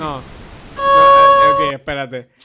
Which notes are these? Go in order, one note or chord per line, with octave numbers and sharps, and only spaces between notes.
C#5